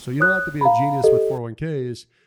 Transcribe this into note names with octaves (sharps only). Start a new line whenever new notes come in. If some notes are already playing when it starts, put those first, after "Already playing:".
C#5 D#6 F#6
F5 A#5 B5
G4 A4 D#5